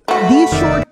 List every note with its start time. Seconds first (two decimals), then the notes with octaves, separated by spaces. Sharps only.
0.08 A3 F#4 B5
0.52 F1 D#3 D5 E5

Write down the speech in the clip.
these short